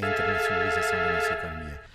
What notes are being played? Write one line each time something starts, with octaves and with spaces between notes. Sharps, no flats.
G#4 A4 E5 F5